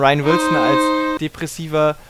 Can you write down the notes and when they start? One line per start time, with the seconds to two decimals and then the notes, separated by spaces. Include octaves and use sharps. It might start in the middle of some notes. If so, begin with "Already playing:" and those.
0.23 D#4 C5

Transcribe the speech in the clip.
Ryan Wilson als depressiver,